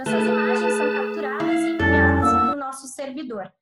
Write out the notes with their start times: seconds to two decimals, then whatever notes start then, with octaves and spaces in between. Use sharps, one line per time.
0.06 A3 G#4 B4 A5
1.40 E4 F5
1.79 F2 G3 C#4 D4 A4 A6
2.22 A#3 F#5 E6